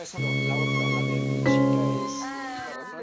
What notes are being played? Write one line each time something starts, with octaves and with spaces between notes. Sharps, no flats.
C#2 C3 C#6
C#4 C5 C6 B6